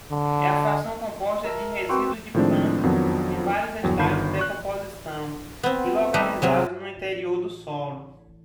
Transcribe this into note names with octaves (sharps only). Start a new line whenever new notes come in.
D3
A#4 E5 A5
C4 F#4 B4 G5
A2 D#3 F3 G#3 C4 D4
F2 D#3 F3 F#3 B3 D4
G1 E2 F#3 G5
G1 D#3 B5 G6 C7
C#6 F#6
B3 C4
G3 D#4 B4
C3 F#3 G#3